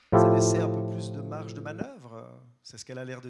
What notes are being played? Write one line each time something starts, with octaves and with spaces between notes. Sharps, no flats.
A2 F3 E4 F4 G4 A4